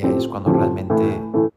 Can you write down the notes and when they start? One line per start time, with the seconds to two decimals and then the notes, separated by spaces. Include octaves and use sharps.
0.03 A2 F3 C4 G4
0.46 A2 F3 C4 G4
0.90 A2 E3 A3
1.34 A2 E3 A3